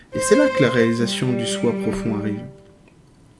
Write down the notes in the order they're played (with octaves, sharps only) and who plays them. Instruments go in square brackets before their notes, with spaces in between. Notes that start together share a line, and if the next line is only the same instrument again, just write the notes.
[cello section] C5
G3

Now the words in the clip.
Et c'est là que la réalisation du soi profond arrive.